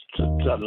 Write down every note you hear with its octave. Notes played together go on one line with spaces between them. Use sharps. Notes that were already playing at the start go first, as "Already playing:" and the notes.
D#2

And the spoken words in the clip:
der,